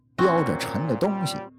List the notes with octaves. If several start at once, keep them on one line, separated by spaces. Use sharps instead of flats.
A#2 C4 C#4 F#4
A#2 G3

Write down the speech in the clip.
叼着沉的东西，